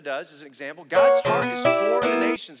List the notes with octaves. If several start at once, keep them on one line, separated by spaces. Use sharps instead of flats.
A#3 C#5 F#5
C#3 F3 A#3
B3
E4 G4 D5 E5
A#3 B3 E4